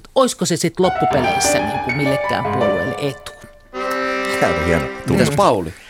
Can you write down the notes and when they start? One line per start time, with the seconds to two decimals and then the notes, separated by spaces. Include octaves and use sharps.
0.84 F#5
0.95 E5
1.11 E1
1.24 G5
1.44 D4
1.59 G#5
1.74 G#5
1.89 C#7
2.06 D5
2.24 B5
2.45 G#2
2.61 D5
3.75 G3 C4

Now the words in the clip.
Että olisiko se sitten loppupeleissä niin kuin millekään puolueelle etu. Tämä oli hieno. Mitäs. Pauli?